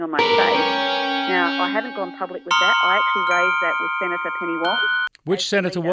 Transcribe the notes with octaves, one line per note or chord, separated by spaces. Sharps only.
A#4 B4 D5
C#4 G5
A#5 C6 D#6 F6 C#7 G7
F6 D7
F#6 G7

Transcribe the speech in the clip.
on my face. Now, I haven't gone public with that. I actually raised that with Senator Penny Wong, which senator leader.